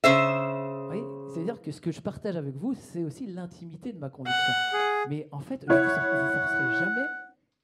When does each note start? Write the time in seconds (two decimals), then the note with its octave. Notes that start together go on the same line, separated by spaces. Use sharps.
0.04 C#3 C5 E5
4.27 F#5
4.73 G#4
5.70 E4 C#5 F#5